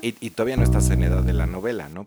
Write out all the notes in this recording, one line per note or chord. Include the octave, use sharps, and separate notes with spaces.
B1